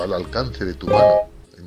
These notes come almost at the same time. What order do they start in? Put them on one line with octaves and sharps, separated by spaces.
G4 C5 G#5 F5 D#5